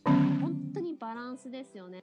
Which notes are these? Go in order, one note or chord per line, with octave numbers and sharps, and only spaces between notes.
D3 D#3 F#3 B3 C#4